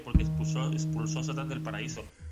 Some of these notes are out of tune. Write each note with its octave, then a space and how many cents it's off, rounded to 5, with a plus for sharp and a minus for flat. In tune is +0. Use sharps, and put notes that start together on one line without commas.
D#3 +10